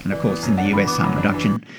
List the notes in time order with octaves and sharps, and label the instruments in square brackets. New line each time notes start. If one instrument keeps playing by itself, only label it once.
[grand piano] E3 [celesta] D5
[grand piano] B3
F#2
[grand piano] D4 [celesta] F#5
[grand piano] E3 [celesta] B5
[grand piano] B3 [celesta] D6
[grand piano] F#2 [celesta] B5
[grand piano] D4
E3